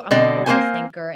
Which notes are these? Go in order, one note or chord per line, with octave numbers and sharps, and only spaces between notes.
B2 D3 C4 D5 D#5
A#3 C4 F4 A#4 C5 G#5